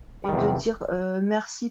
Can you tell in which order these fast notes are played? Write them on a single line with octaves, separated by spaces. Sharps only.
G3 D#3 E2 C3 F3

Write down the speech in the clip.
et de dire merci